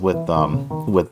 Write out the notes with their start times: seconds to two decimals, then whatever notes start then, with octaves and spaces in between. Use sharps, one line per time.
0.13 E3
0.36 D#3
0.53 C#3
0.70 D#3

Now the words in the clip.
with um with